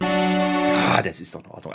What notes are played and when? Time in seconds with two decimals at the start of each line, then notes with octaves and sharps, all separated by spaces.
0.01 F#3 D4 F#4